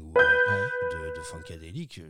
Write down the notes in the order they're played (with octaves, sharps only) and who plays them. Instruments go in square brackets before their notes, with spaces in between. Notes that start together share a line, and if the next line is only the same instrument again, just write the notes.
[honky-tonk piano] B4 G6